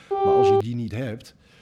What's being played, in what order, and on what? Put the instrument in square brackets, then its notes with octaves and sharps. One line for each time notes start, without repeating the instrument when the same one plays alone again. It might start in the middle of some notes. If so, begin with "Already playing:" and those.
[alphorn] G4